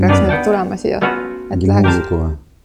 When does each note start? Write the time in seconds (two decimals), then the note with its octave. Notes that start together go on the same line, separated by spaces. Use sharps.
0.08 B3 D4 D#4 A#4 B4 D5
0.29 B3 F#5 G5 A5
1.01 A3 B3 C#4 F4 F#4
1.84 G4 A#4 C5 A5